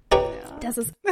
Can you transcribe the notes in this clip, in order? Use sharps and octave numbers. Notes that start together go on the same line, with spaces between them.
D#4 G4 B4 C#5 G5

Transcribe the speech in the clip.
ja. Das ist